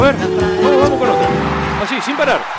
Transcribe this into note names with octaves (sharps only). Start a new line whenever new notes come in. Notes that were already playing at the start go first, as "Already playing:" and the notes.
Already playing: G2 E3 G3
F#4 A4
F#4 A4
E4 G4
G4 B4
D2 C#3 E3 G3